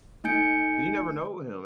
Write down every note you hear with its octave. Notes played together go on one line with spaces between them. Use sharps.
A3 D#4 G#5 G6 C#7 D7